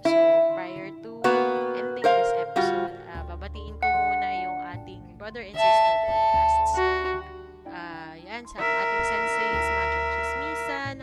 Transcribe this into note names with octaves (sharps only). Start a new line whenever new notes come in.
E4
A#3 B3 F#4 B4
A#4 C5 F5
G3 F4 F#4
F#5
E5 A5
A4
F#4
A#4 E5